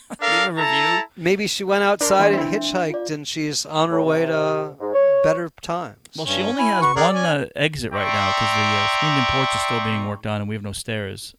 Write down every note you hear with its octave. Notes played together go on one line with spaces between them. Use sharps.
D4 A4 A#4 F5
E4 A4 A5 A#5
D4 A#4 D5 C6
E3 G#3 D4 E5 C6
C4 E4
F4 D5
A2
C3
G#2
C#5
G2 C#4
E4 G#5
F#4 B4 C#6
G#4 A#4 D5 F#5
C#4 G#5
D5 E5 G5 A#5 C6 C#6